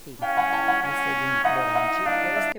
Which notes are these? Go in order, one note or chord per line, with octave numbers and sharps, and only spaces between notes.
C#4 F5 G5
F#5 G#5
G5 A5
F#5 G#5
C#4
D#4 E5 F#5
E5 F#5
D4 D#5 F5
D5 E5